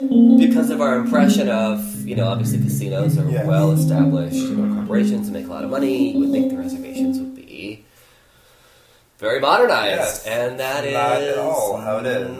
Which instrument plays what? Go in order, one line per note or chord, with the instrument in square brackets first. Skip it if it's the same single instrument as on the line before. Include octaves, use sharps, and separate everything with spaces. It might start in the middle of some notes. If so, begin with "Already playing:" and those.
Already playing: [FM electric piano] C4 C#4
A#3
C4
G3
G#3
C3
A#2
A#2
C#3
C3
C#3
D#3
C#3
D#3
D#3
C4
C#4
C4
G#3
G#3
C4
C#4
C#4
C#4
C#4
C4
C4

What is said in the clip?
because of our impression of, you know, obviously casinos are Yes. well established, you know, Mhm. corporations and make a lot of money. You would think the reservations would be very modernized, Yes. and that is Not at all how it is.